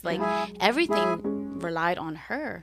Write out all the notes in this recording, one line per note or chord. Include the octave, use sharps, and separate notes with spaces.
F#3
G#3 E4 G#4 E5 G#5
G#3 E4 G#4 E5 G#5
G#3 C#4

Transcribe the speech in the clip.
Like Yeah. everything relied on her.